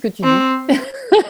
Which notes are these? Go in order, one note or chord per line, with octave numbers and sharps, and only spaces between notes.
C4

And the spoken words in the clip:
que tu dis.